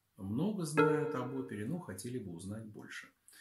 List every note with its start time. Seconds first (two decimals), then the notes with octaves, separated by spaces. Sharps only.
0.77 D4 A4 A#4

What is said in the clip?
много знают об опере, но хотели бы узнать больше.